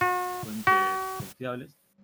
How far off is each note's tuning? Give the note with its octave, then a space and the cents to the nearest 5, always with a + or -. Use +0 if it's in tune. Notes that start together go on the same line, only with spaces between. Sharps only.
F#4 -40
F#4 +40